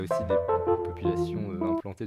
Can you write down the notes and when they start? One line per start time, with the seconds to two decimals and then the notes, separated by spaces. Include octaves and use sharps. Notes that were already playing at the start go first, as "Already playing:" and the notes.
Already playing: E3
0.11 C5 E5
0.21 F2
0.30 B4 D5
0.48 F2 A4 C5
0.67 F4 A4
0.77 F2
1.05 E3 F4
1.33 G3
1.61 E4